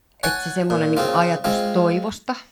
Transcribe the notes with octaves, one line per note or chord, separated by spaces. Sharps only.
C#5 F#5 G#5 A5
A#2
C#3 C4 F4
G#3 C4 F4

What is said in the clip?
että se semmoinen niin ajatus toivosta